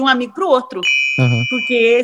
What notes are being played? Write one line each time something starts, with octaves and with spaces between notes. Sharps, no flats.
D7 D#7 F#7